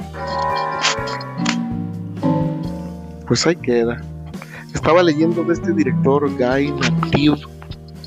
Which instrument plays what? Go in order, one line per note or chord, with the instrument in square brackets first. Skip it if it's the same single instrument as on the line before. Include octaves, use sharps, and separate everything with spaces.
[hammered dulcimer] A#2 D#3 F#3 G3
D#5 G#5
D4 G4 D5
C#4 G5 A5
C#4 A4 B4 C#5
F3 C#5 D#5
[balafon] F3 A#3 D4
D#3 F3 C4 D#4 C#5
[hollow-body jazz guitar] C6
D5
A3
F#4
G3
E3
G#4
C#4
F4
E3
E4